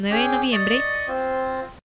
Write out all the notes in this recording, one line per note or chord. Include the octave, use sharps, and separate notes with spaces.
C#4 G#4 G5 G#5 D6
D5 D#5 C#6
C4 F4 C5